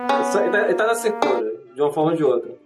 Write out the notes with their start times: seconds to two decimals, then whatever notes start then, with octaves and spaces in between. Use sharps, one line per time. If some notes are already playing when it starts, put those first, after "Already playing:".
Already playing: B3
0.09 C#4
0.67 A#3
1.22 D4